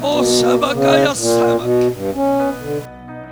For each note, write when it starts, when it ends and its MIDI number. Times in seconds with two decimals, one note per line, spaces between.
0.11 0.56 47
0.72 1.04 49
1.16 1.56 46
1.59 1.88 47
1.92 2.10 43
2.14 2.49 61
2.60 2.78 50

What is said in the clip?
Oh, Shabakaya Samaki.